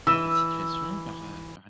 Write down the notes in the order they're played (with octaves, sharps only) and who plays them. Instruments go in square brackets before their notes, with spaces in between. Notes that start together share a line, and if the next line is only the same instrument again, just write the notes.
[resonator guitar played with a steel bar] E3 [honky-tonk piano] E6